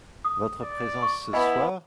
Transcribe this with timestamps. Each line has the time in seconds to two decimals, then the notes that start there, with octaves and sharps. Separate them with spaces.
0.24 D#6
0.61 D5
1.01 C6 C#6
1.33 B3 E4 D#5 G#5 B5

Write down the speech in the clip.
votre présence ce soir.